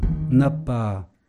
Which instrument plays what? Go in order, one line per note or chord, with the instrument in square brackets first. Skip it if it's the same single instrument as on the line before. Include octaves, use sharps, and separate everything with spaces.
[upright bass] D#3